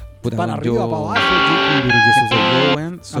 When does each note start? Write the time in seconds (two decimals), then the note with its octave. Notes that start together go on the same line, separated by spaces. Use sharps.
1.16 C#4 G4
1.90 G#5
2.32 F3 C4